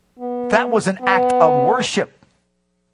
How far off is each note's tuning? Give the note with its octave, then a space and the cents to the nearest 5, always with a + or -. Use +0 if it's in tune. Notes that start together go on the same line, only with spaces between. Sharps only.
B3 -15
B3 +15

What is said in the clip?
That was an act of worship.